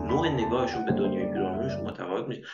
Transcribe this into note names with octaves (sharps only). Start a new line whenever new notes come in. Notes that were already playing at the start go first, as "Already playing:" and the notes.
Already playing: F#1 E2 D3
B5
A5
A5
G5
F#5
F#1 F#2 D3 G3 C5
C5
D5
F#5
E5
D5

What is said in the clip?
نوع نگاهشون به دنیای پیرامونشون متفاوت میشه.